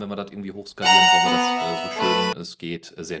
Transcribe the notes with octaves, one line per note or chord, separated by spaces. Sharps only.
F#5 A#5
B3
E5
A3 B4